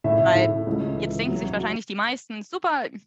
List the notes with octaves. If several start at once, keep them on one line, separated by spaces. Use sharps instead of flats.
A2 E5
A2
C#2
E3
F#3
F#3